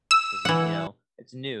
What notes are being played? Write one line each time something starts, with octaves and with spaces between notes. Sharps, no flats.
E6
E3 F#5